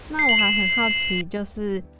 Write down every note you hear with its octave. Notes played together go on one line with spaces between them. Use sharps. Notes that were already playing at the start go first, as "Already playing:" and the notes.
C7
F#7
E7
E7